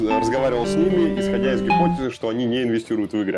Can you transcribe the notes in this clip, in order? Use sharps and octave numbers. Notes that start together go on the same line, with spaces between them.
C4 A5
D3
G3
G3
G3
C4
F3 G#5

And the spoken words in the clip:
разговаривал с ними, исходя из гипотезы, что они не инвестируют в игры.